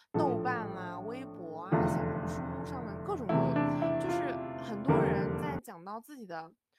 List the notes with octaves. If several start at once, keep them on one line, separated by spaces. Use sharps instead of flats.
A#1 A2 F3 A4
F1 E2 D3 A3 F4
E2 C3 E3 A3 E4
D4
E4
F4
F1 E2 D3 G3 A#3